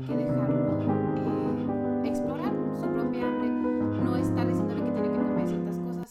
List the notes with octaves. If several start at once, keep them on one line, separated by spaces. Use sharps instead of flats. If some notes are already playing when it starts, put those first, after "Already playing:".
Already playing: C3
D#3 B3 D4
C3
D#3 B3 D4
G#2
D#3 G#3 C4 G4
G#2
D#3 G#3 C4 G4
B3
D4 G4
B3
D4 G4
D#3
G#3 C4 F4
D#3
G#3 C4 F4
B3
D#4 B4
B3
D#4 B4
G#2
F3 C4
G#2
F3 C4
G#3
B3 D4
G#3
B3 D4
F3